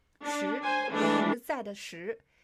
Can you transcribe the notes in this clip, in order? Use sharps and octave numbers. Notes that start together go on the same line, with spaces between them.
D4
C5 G#5
E3 G#3 A3 D4